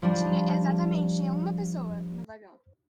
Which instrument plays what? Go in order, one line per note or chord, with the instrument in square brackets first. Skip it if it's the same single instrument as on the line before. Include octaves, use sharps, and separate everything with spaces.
[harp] F3 G3 D4